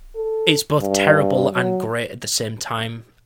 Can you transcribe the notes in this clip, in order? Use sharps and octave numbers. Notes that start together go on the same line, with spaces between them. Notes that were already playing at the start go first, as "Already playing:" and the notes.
A4
G2
F#3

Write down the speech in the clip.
It's both terrible and great at the same time,